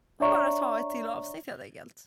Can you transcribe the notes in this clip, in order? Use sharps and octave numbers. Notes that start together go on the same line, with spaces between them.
D4 C#5 D5 E5 A#5 C#6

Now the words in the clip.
och bara ta ett till avsnitt helt enkelt.